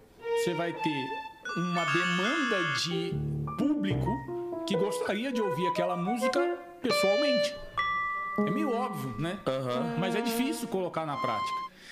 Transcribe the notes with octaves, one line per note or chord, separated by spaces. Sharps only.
A#4
A5
D6 F#6
D6 A6 C#7 G7
C#6 D#6 F6 G#6 E7 F7
C#6 C#7 F#7
F6 F#6 C7
G4
D1
D6
D4
C2
A#5
F4
E4
B4
F#6
B4
B5
D#5
D6
F#5
C5
F4
D5
D6 B6
G#3
A#3
C6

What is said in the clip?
você vai ter uma demanda de público que gostaria de ouvir aquela música pessoalmente. É meio óbvio, né? Aham. Mas é difícil colocar na prática.